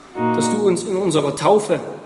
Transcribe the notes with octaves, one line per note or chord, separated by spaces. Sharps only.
A#2 A#3 D#4 F#4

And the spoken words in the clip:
dass du uns in unserer Taufe